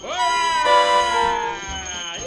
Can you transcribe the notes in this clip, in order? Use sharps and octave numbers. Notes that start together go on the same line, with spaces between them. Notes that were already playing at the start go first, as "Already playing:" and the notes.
B5
F4 B4 D5 B5
A#4 A5